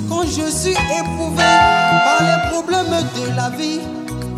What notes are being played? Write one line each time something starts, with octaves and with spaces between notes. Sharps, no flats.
G#5 B5
F5 F#5 A5